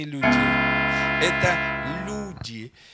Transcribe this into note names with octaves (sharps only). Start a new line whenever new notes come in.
C#2 B3 E4 F4 E5